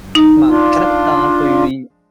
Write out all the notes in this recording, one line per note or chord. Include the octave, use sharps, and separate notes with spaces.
D#4
D4 F4